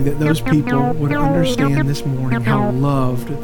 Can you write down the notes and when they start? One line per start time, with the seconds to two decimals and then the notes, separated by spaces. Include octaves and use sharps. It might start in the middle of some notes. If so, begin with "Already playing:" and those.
0.26 D4
0.46 C4
0.67 B3
1.11 D4
1.24 C#4
1.36 C4
1.49 B3
1.58 C4
1.63 C#4
1.77 D#4
2.32 A#3
2.47 A3
2.52 G#3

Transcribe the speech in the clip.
that those people would understand this morning how loved